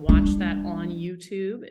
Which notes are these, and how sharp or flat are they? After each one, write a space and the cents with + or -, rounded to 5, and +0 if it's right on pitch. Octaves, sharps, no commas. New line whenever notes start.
G3 +35 D4 +0